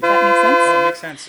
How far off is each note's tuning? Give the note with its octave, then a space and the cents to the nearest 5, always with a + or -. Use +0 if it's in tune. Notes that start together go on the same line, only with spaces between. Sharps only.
F4 -25 C5 -45